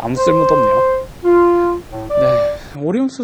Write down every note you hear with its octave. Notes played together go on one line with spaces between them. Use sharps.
C5
F4
A2
D5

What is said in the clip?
아무 쓸모도 없네요. 네, 오리온스